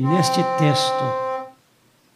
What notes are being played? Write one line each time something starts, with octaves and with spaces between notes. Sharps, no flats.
C4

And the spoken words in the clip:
neste texto